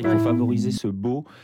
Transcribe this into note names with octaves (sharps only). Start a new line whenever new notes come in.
A2 E4
B3
G#3